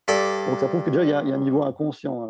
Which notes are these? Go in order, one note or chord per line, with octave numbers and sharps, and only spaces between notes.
G2 A4 D5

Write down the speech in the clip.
Donc ça prouve que déjà, il y, a, un niveau inconscient.